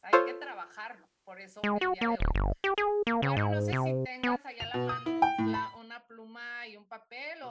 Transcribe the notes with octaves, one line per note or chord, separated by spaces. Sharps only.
F4 A4 C5 C#5
G#3
F#4
A#3
D1
G1
G4
G#4
A#3
C#3
G#2
C3
B3
F7
B2
D#6
E4
G5
A2
B5